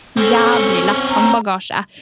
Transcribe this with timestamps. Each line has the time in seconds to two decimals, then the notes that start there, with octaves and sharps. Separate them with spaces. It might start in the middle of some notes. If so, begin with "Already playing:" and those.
0.17 C4 C#4 A4
1.10 A#5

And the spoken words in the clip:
jævlig lett håndbagasje,